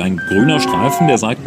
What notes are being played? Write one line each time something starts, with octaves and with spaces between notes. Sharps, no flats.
G6
C4
F#4
B5
F5
G5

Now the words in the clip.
ein grüner Streifen, der sagt